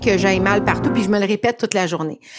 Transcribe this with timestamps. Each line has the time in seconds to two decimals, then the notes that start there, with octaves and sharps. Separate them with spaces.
0.01 A#1
0.17 A#2 G3 C4
0.33 A#1
0.49 A#2 G3 C4
0.65 A#1
0.81 A#2 G3 C4